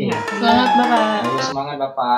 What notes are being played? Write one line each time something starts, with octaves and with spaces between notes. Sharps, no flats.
A#4
A4
A5
G#5
D#3
D5
F4
C4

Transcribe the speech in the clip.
Iya. Semangat Bapak. Ayo semangat Bapak.